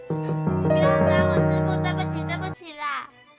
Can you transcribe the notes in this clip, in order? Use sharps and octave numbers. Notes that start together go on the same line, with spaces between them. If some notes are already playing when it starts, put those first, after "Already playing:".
Already playing: B4
D#3
D#3
F#2
D#3
D#5
D#3 C#5
F#2
D#5
F#2
D#3